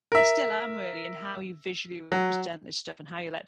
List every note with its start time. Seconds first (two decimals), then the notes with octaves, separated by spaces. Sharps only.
0.12 A#4 E5
2.12 F#3